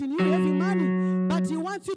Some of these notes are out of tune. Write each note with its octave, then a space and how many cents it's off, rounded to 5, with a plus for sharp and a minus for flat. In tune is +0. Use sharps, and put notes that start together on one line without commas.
F#3 -5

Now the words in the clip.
in you having money, but He wants you